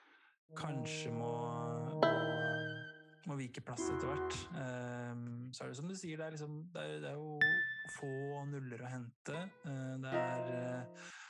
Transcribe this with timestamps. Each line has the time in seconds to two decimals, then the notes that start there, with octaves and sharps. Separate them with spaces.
0.52 D#3
2.03 E4 G6
3.78 E2 E4 F#4 C6
7.41 A6
9.34 B4
10.12 F3 D#4 A#4 E5